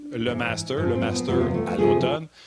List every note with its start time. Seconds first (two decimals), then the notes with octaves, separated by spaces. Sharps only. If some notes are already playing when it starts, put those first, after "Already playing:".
Already playing: D4
0.26 G#2 E3
0.77 G#2 F3
0.95 C4
1.02 B3
1.28 E2 C3 F3 B3
1.41 B3
1.54 A3
1.66 A3
1.78 D2 C3 F3 G#4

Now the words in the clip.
le Master, le Master à l'automne.